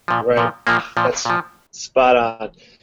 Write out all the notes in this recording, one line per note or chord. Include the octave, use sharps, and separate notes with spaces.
A#2 F3
A#2 F3
A#2 F3 A#3
A#2 F3
A#2 F3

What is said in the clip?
Right. That's spot on.